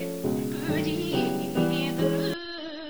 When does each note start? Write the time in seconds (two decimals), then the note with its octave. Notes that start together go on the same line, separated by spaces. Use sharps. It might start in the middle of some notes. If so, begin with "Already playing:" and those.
Already playing: F3 A3 C#4
0.24 C#2 B2 G#3
0.67 G2 D#3 F#3 A3
1.11 C#3 F#3 B3 E4 G4
1.55 E3 G3 B3
1.99 E3 G#3 C#4